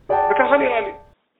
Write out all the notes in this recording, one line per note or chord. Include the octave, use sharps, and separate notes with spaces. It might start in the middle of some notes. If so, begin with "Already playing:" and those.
G#4 D5 F#5 G5 A5